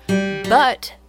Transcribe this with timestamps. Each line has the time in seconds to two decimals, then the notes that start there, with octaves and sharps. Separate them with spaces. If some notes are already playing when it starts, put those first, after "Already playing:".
0.09 G3
0.44 G3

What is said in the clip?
But